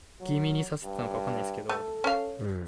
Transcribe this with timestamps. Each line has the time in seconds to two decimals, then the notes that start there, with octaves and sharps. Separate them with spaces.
0.21 F#3
0.84 G2
1.69 A3 A4
2.04 C#4 F5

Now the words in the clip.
気味にさせてたのか分かんないですけど、うん。